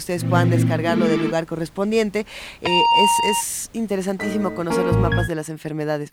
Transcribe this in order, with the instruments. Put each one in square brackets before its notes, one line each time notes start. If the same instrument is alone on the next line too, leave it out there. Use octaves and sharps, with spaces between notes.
[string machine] A#2 E3 C4
G#3 A#3 E4 A4 D6
[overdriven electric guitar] A#5
[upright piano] A2 D#4 B6
A#3 C#4 A#4
[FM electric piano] A1
A1 G#6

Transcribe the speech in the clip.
ustedes puedan descargarlo del lugar correspondiente. Eh, es, es interesantísimo conocer los mapas de las enfermedades.